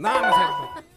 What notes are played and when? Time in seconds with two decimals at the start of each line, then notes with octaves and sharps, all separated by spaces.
0.06 A5
0.15 C5
0.23 F#5
0.32 B5